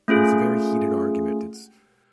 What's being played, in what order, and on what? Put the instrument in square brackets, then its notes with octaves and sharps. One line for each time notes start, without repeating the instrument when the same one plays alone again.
[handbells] A3 C#4 F4 G#4